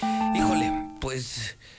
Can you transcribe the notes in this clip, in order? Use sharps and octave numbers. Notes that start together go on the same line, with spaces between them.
A3 G5
A3 A5
D#4 G5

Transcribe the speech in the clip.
Híjole, pues